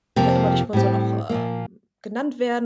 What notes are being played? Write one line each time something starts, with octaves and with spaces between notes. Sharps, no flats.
F2 C3 F3 A#3 F4
A2 G3 C4 G4
A#2 F3 A#3